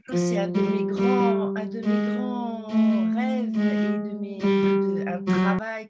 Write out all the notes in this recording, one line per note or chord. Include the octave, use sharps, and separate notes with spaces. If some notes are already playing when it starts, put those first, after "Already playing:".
F3
G3
G3
G#3
A3
G#3
G3
F#3